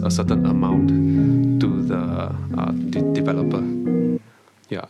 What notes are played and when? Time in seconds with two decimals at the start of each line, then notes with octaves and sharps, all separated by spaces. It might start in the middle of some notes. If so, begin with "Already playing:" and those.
Already playing: F#2 F3 G#3
0.27 C#2 C#3 F3 B3
0.71 F#2 D#3 G#3 C#4 F#4
1.16 B2 G#3 C#4
1.61 C#2 C#3 F3 G#3 B3
2.06 F#2 C#3 G#3
2.51 F3 G#3 B3
2.96 D#3 G#3 C#4 G#4 D#5
3.40 A#2 F#3 B3 F4
3.85 F3 B3 D#4 A#4